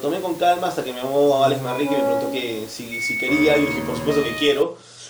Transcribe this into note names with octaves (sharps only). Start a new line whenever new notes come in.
C3
B4
C#4
C#7
D#2 C#3
D#5